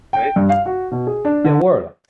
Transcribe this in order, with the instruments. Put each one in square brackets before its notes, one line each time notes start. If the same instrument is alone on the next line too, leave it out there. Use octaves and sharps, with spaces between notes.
[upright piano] G5
G2
F5
F#4
B2
G#4
D4
D3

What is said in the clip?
哎，变味儿了。